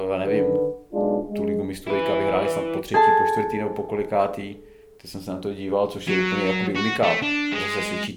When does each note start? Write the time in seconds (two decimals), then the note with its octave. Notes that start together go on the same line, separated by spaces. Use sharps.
0.24 D3 D#3 B4
0.93 B1 G#3 D4 F4
1.29 G#3
1.87 E4 B4
2.94 G#4 A4 G#5 A5
6.08 F#3
6.75 F#4
7.03 A3
7.22 D4
7.53 G#3